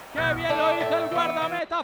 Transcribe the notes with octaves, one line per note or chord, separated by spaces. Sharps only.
B2
A3 D4
A2 E5
E3 B3
E3